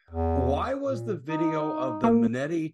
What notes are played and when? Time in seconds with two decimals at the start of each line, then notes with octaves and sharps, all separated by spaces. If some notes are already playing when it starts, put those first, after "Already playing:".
0.10 E2
0.86 A#2
1.29 D#4
2.04 A#3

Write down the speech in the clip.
Why was the video of the Mineta